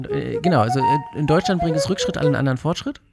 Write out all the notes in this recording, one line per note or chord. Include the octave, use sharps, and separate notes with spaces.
G#4
A#4
F5
F#5
F#5
A#5
G#5
F#5
F5
B4
C#5
B4
B4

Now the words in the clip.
Äh, genau, also äh, in Deutschland bringt es Rückschritt, allen anderen Fortschritt.